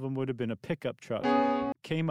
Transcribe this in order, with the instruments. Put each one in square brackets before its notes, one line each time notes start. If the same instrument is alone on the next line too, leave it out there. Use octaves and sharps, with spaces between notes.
[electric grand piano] B3 G#4 [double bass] C#4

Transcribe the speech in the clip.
them would have been a pickup truck, came